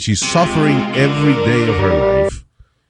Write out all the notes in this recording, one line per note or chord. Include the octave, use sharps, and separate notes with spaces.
C3 G#3 F4
D3 A#4
G3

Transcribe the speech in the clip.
She's suffering every day of her life.